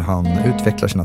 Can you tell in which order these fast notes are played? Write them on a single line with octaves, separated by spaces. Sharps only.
A#3 D4 G#3 B3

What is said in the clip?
han utvecklar sina